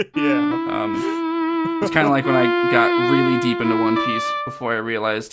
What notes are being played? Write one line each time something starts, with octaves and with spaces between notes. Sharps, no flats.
D4
E4
F4
E4
D5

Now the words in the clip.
yeah. Um, it's kind of like when I got really deep into One Piece before I realized